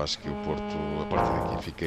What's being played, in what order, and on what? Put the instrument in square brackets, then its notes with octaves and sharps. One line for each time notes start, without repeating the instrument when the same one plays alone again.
[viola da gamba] G#3
[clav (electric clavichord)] A1 F2 A#2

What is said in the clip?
acho que o Porto, a partir daqui, fica